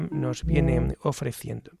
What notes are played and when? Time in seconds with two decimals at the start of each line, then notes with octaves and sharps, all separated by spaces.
0.12 D#4
0.43 B1 E3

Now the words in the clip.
nos viene ofreciendo.